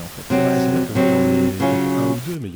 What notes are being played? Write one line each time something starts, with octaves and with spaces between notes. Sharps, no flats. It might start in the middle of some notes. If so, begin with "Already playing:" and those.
C3 F#3 C4
C3 F#3 C4
C#3 F#3 C#4 F4